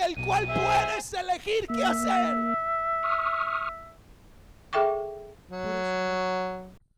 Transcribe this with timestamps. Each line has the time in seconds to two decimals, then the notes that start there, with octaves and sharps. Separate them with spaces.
0.17 B1 B2 D#7
0.48 G#4 C5 E5 G#5
1.70 A#3 E5
3.03 C#6 D#6 F6
4.73 G#4 A4 E5 G5 C#6 D6
5.51 F#3